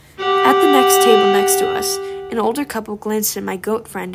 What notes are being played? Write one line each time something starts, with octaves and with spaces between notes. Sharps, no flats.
G4 F#5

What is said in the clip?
At the next table next to us, an older couple glanced at my goat friend